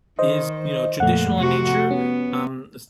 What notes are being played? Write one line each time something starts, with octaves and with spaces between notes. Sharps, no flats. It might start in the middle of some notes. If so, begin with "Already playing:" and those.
D#3 C5 D#5
F2 A#2 A3 F#5
C3 F#4
B3 C#4